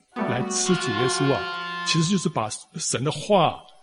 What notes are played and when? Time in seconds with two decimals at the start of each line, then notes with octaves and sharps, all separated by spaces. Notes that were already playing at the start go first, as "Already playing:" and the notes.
0.16 G3 A3 B3 F#4
0.66 F3 F4